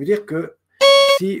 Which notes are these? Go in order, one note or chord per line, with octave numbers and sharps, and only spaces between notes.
C#5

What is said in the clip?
veut dire que si